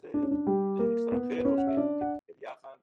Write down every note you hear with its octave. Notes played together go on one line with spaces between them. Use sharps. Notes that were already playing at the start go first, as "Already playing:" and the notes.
D4
C#4
D4
G3 G4
A#3 A#4
B3 B4
B4
C#4 C#5
F#5
E5
D4 D5
F#5